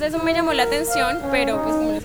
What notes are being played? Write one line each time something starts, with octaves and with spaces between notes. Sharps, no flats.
E4
A#4
F5
C#4
D#4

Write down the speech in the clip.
eso me llamó la atención, pero pues como les